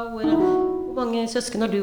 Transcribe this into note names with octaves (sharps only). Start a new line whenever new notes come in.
D#4
E4
F#4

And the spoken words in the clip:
Hvor, hvor mange søsken har du?